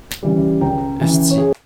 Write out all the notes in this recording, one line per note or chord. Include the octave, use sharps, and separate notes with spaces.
C#3 E3 G3
C#2 G5 A#5
C#3 E3
C#5
G#4